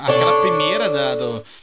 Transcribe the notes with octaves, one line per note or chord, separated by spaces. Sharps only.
D4 A4 C#5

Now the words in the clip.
Aquela primeira da. Do